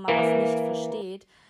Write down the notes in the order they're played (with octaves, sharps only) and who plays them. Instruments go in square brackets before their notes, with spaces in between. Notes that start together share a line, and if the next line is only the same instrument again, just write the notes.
[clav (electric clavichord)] E3 A#3